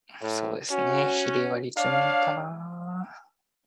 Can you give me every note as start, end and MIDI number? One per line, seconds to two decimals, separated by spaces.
0.22 0.54 45
0.71 1.59 61
0.71 1.59 66
1.78 2.44 62
1.78 2.44 73
1.78 2.44 77